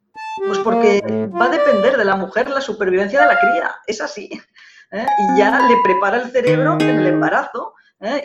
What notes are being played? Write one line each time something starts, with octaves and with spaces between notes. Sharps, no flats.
A5
G4
A#3
A2
F4
D5
F5
G#5
C4
B5
D#3
D#4 G#4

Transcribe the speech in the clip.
Pues porque va a depender de la mujer la supervivencia de la cría, es así. ¿eh? Y ya le prepara el cerebro en el embarazo ¿eh?